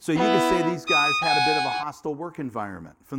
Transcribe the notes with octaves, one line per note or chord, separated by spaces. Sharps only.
B3 E4
D#6
F#5 G#5